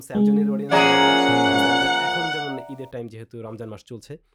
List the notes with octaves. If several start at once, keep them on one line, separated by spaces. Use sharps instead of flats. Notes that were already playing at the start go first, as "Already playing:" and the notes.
G#3
F3 A#3 C#4 G#4 D5 E5 F#5 A#5